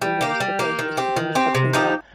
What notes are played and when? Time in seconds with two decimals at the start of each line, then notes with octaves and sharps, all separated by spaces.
0.02 G3
0.21 A#3 G4
0.40 G3
0.59 A#3 G4
0.79 D#3
0.97 C4 G4
1.16 D#3
1.35 C4 G4
1.55 C3
1.73 F3 D#4 G4